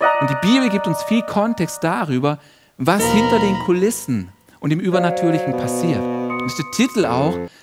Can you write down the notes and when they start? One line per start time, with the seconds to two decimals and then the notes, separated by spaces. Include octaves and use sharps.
0.01 D5 D#5 F#5 A#5
2.99 D#2 B2 F3 D#4 A#4 A#5 B5
4.92 F#3 C5 D5 F5
5.52 B2
6.30 C6 D#6 C#7
7.01 F2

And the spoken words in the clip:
Und die Bibel gibt uns viel Kontext darüber, was hinter den Kulissen und im Übernatürlichen passiert. Ist der Titel auch,